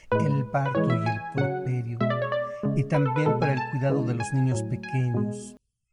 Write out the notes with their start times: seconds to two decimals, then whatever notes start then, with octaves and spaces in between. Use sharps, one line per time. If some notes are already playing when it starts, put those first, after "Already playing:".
0.12 A2 G#3 B4
0.66 B4
0.75 A2 E3 G#3 C#5
0.90 E5
1.06 G#5
1.37 C#3 F#3 F#5
2.01 B2 G#3 E5
2.10 D5
2.22 C#5
2.32 D5
2.63 C#3 G#3
2.94 B4
3.06 A4
3.16 B4
3.26 B2 G#3 A4
3.42 G#5
3.57 A5
3.89 C#3 E3 G#3
4.20 G#5
4.52 A2 F#3
4.83 G#5
5.14 B2 G#3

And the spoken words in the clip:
el parto y el puerperio, y también para el cuidado de los niños pequeños.